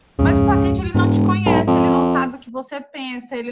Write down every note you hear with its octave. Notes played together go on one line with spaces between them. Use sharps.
D1 F2 G#2 C#3
E1 G#2
B1
F2